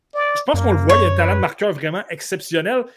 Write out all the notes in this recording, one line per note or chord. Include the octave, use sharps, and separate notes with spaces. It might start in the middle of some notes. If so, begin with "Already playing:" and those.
D5
F#2 A#3
C#5
B4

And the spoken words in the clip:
je pense qu'on le voit, il y a un talent de marqueur vraiment exceptionnel.